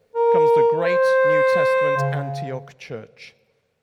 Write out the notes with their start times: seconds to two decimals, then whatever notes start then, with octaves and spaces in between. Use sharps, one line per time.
0.15 A#4
0.84 C5
1.97 C#3